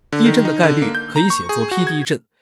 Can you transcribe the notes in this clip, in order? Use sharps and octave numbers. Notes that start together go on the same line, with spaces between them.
D3
D#3
D#4
D3
A#3
G6
A#5
C#6
G#4
F#4
G#6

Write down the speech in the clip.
地震的概率可以写作 P 地震，